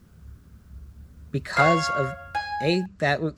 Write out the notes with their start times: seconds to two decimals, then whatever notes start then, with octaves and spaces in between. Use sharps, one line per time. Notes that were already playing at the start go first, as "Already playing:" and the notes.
1.57 C#5 F5
2.35 G#5